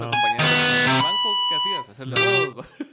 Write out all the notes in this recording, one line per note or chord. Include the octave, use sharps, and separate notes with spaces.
G#5
D#3 B3
C3
B5
G4